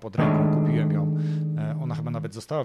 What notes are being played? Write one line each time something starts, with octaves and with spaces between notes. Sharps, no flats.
D#3 G#3 A3 D4 C#5